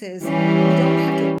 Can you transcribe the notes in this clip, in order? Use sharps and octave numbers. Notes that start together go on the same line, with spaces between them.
E3 G3 C#4